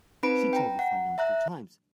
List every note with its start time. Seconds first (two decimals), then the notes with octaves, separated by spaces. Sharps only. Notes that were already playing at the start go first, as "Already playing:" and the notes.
0.23 C4 D#4 B4 B5 D7
0.53 G5 A#5
0.79 F#5
1.18 E5 A#5 F#6